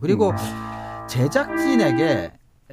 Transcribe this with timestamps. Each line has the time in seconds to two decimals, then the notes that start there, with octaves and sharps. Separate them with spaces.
0.29 A1
1.48 D#4 E4 G4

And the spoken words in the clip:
그리고 음. 제작진에게